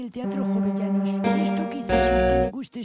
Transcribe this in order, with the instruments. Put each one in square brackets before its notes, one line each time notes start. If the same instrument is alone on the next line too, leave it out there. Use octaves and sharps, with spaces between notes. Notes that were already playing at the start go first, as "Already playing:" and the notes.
[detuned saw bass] G3
[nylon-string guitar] A#3 A#4
[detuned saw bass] B1 [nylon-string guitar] F#3 A#3